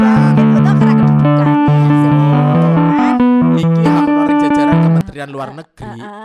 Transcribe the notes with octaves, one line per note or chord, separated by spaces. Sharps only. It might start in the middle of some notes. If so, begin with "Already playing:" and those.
Already playing: A3
D3
A3
D3
A3
D3
D4
D4
D3
D4
D3
B3
E3
D4
B3
B3
E3
E3
D4
D4
D4
D4
E3